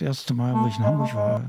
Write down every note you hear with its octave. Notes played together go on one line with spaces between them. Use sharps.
A3
G#3
A3
G#3